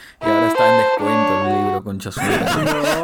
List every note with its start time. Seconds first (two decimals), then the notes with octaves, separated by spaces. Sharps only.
0.23 E4
0.56 C5 A5
1.00 D4 C#5
1.45 F#4